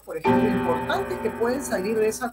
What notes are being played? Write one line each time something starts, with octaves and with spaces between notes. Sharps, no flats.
A#1 E2 B2 G4 A5 D7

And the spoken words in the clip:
por ejemplo, importantes que pueden salir de esa